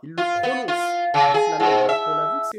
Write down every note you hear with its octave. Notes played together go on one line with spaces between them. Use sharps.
F4
B3
F4
C#3
G#4
G#2
E5